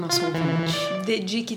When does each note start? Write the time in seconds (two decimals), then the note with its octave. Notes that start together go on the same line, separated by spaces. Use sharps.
0.09 F4
0.34 E3
0.73 D5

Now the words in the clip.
nosso ouvinte. Dedique